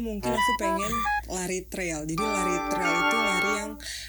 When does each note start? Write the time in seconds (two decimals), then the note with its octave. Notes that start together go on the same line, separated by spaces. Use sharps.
0.23 B2
0.37 B5
0.62 E4
0.79 D6
0.92 D6
1.05 G#5
2.18 D4 G4 A4 D6
2.85 C#6 F6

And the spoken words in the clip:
mungkin aku pengen lari trail. Jadi lari trail itu lari yang